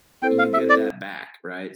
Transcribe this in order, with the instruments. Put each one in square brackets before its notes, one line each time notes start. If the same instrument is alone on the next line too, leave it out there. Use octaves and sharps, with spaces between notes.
[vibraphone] C4 E4 A4 C5 [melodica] G5
[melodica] F5
E5
D5